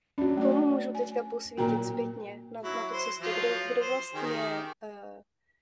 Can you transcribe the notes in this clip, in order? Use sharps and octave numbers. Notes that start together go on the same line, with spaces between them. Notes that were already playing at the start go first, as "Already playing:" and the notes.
F#3 C#4 D4
A3 D5
G#5
A#2 F#3 A#4 G5 A#5
F#3 E4
C5
F3 F#3 F4
C5
D#3 G4 G#4